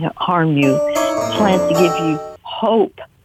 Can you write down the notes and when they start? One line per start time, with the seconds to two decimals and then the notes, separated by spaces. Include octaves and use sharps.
0.63 D4
0.95 D#4 E4 C#5 D6 D#6
1.17 A2 A#3
1.35 F2 F3
1.52 D4
1.74 F#4 A4 D#5 G5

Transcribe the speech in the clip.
harm you, plans to give you hope